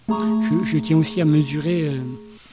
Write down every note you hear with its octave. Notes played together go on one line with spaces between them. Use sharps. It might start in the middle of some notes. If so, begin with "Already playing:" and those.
A3 G#4 A#5 C#6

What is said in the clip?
Je, je tiens aussi à mesurer, euh,